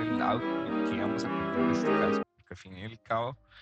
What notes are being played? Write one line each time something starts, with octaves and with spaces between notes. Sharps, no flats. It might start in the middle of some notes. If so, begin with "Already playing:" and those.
Already playing: D#4
G3 B3
E3 G3 C#4 E4
G3 A#3 C#4 D#4
G3 C#4 E4
E3 G3 C#4
E3 G3 B3
D#3 G#3 C#4 D#4 G4